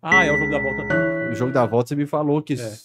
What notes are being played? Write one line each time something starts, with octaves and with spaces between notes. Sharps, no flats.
C#2 B6
E3 C#5 F#6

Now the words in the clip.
Ah, é o jogo da volta. O jogo da volta você me falou que, É.